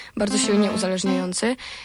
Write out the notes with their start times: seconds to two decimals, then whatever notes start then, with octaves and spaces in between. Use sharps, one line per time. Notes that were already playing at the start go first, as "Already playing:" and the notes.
0.30 C4
0.44 A3
0.57 G#3
0.70 A3
1.06 C4